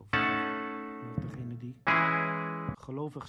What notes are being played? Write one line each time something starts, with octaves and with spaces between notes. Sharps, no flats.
A3 C#4 D#4 F#5 A5
E3 G#3 C#4 E4 G#4